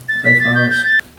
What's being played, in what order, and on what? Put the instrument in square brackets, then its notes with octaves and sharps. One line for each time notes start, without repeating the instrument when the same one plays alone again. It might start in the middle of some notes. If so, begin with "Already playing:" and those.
[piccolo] A6
B6
A6
G6
G6
A6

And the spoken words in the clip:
faldt fra os.